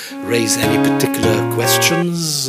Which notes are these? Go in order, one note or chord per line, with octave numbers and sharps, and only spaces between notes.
C#4
C#3 D#4
A#2
G4 C#5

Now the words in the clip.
raise any particular questions?